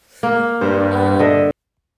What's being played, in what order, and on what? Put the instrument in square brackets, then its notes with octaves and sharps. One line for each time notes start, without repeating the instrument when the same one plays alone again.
[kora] A#3
[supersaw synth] G2 [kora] C5
[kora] D3 D#5 E5